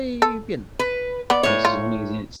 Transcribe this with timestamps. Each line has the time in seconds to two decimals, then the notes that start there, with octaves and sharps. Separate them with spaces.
0.22 A4
0.79 B4
1.30 B3 D5
1.43 A2 C#5
1.65 F4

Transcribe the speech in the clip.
y pierna. Pero se supone que se- se